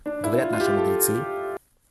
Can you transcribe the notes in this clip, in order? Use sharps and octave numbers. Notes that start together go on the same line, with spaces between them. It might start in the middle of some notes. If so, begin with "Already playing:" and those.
D4
E4
F4
F4
G4
A4
G4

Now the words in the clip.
говорят наши мудрецы,